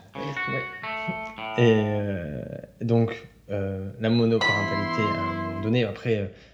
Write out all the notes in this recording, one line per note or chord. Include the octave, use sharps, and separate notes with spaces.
C#3
F#4
A3
A2
E3 B3 E4 B5 C6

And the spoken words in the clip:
Et- oui. Et euh, donc, euh, la monoparentalité, à un moment donné, après,